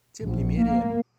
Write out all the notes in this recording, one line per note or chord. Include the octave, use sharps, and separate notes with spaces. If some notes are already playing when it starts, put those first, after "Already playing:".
A#1
A#3